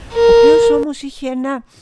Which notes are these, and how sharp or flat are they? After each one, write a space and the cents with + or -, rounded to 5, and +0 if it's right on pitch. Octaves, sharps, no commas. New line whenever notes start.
A#4 -5